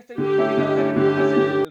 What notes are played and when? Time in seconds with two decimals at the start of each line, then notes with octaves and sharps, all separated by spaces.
0.18 D3 G4
0.38 A3 C#4 E4
0.58 D3
0.77 A3 C#4 E4
0.96 D3 G4
1.17 A3 C#4 E4
1.37 D3